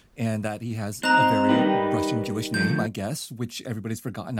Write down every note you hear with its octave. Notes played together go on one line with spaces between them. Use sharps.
C4 D#4 A#5 F#6
D#3 G3 D#4 B4
F3 A3 G6